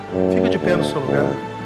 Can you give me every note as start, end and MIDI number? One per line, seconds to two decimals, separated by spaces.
0.13 0.54 42
0.60 0.89 38
1.06 1.31 37